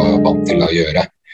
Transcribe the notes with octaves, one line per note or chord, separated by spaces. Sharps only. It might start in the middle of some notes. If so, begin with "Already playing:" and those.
Already playing: F#2 D3 G#3 D#5
F3 D5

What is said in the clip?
vant til å gjøre.